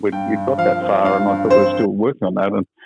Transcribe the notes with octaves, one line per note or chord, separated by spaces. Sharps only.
G2 G5
G2
F3 F5
C4
G2 F5
G2
C4 C5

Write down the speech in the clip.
We'd, you'd got that far, and I thought we were still working on that." And